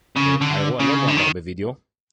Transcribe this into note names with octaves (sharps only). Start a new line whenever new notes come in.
C#3
D3
C#3
D3
D#3